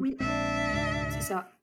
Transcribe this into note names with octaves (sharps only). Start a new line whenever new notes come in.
A#1 G#3 C4 D4 E5
C#2 G#2 B2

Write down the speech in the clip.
Oui, c'est ça.